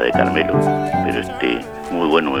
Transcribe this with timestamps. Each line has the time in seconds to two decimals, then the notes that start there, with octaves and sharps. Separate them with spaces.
0.10 E5
0.14 F#2 F#5
0.41 E5
0.53 D3 G3
0.67 F#5
0.93 F#2 G5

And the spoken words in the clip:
de Carmelo, pero este, muy bueno, muy